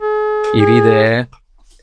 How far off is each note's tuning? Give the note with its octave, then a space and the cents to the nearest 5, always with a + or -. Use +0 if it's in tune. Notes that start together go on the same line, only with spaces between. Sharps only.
G#4 +40
G#4 -15